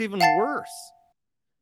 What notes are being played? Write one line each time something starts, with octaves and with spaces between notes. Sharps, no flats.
F5 F#5 A5 A6 C7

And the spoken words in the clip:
even worse.